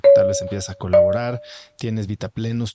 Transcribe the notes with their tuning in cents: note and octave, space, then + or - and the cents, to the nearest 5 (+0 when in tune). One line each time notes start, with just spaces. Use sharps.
C#5 +15
D5 +30